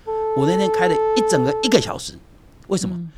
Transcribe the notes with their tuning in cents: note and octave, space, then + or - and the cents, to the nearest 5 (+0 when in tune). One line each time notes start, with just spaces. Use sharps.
A4 -10